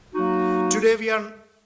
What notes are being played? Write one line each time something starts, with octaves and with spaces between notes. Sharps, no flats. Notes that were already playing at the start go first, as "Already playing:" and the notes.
F#3 A#3 D#4 F#4